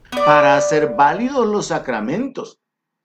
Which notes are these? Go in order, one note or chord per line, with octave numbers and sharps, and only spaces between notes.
B3 D5